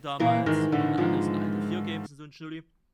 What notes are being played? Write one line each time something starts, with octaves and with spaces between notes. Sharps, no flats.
A#2 E3 A#3
G#2 D#3 G#3
A2 D3 A3
G#2 F3 G#3